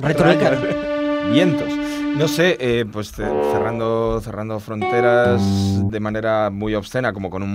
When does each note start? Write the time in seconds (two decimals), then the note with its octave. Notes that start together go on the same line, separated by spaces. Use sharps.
0.12 D4 D5
3.21 D2
4.82 F#4
5.25 G2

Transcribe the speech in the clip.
Retruécano. Vientos. No sé, eh, pues ce- cerrando, cerrando fronteras de manera muy obscena, como con un